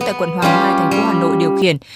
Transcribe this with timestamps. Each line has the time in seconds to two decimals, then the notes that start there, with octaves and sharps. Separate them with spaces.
0.01 B3
0.42 G3 C#4 F4 G4
0.91 G3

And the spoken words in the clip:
tại quận Hoàng Mai thành phố Hà Nội điều khiển,